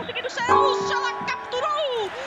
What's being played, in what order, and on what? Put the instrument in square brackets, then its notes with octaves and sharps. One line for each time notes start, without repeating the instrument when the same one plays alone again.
[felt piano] G4 A4 C#6 [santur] G#5 B5 D6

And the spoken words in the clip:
conseguindo, Celso. Ela capturou